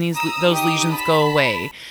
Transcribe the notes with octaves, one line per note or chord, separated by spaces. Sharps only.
A#5 D#6 E6
D#4 G4 D#6
A5 B5 B6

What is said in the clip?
these those lesions go away.